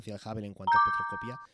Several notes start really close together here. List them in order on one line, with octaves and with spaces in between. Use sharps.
A#5 G6 D6